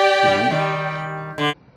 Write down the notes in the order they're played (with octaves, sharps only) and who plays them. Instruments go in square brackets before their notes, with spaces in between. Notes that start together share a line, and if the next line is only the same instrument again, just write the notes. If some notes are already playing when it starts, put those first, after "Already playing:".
Already playing: [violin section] G4 D5 G5
[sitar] G3
A3
D#3 G3
D3